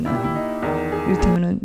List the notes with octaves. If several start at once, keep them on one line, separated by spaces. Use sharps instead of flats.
A#2 E4
G4
E4
D#4
E2 D#3 A#4
G#4
A#2 G#4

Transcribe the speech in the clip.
나요. 이를테면은